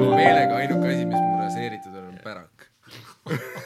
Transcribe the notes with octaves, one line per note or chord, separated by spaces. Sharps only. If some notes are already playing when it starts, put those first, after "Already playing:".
Already playing: C3 G3 D4
G5
F5
F3 D4
G5